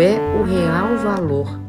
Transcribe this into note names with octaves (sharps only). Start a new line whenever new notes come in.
D3
A#3 C#4